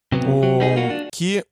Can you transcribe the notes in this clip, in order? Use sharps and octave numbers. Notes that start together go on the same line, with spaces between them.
C3 F#3 B3
F#3
G3 D#4 G#4
A#3 F4 F#4
D4